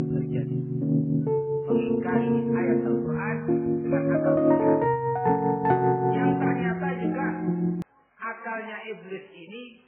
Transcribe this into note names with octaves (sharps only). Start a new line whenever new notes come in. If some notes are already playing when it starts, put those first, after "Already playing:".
Already playing: C3 D#3 A#3 C#4 F#4
C3
D#3 A#3 C#4
C#3 A4
A3 A#3 C4 F4 A#4
C#3 A#3 A#4
A3 C4 F4
D#3
A#3 C#4 F4
D#3 C#4 C#5
D#4 D#5
C#5
A#3 C#4 D#4 F4 D#5
A#5
A4 A5
C3 A#4 A#5
F#5
F3 A3 C#4 A4 A5
A5
C3 F#4 F#5
F3 A3 C#4
F3
A3 D#4
F3